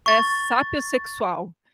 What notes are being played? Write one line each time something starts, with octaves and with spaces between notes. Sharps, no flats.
C#6 A6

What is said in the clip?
é sapiosexual.